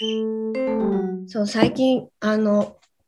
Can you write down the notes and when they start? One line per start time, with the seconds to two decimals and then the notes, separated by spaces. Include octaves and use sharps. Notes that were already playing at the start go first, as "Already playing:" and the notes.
Already playing: A3 A4
0.55 C4 C5
0.67 A3 A4
0.80 G3 G4
0.92 F#3 F#4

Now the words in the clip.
そう、最近、あの、